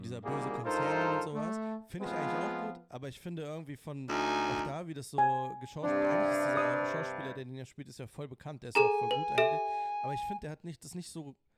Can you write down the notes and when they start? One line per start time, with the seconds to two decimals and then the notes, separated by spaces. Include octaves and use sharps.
0.24 C2 D#3 G3 A#3 F#4 G#4
0.64 G2 D#4 F4 A4 A#4 C5
1.34 A3
2.00 F3 G#3 B3 C4 F4 B4
4.09 D2 D#4 G#5
5.18 G#5
5.83 G2 C3 D4
6.57 D#6
8.75 G#4 A4 G#5 A#5
9.11 B4
9.38 G4 A4 E5